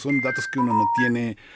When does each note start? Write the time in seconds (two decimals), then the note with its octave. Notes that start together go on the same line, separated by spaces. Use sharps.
0.09 C7
0.28 G6
0.58 B5
0.71 A#5
0.98 G#6